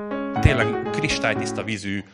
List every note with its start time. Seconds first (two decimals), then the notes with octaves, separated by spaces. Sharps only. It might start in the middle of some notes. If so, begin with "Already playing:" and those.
Already playing: G#3
0.11 C#4
0.36 A2 F#5
0.48 E5
0.61 A2 G#4
0.73 F#4
0.85 G#3 G#4
1.10 C#4
1.35 A2 F#4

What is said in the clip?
tényleg kristálytiszta vízű